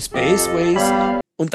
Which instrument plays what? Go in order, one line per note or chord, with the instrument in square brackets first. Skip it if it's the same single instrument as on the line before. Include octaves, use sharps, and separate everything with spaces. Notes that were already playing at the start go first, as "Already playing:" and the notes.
[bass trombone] F2 [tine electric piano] G4 D#5 F5 [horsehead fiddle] A4
[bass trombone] G3 [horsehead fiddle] B3 F5 [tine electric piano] C#5 B5